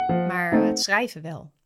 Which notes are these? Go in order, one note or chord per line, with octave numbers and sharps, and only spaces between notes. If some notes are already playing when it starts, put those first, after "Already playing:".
Already playing: F#5
F3
A3 C4 D#4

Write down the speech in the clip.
maar het schrijven wel.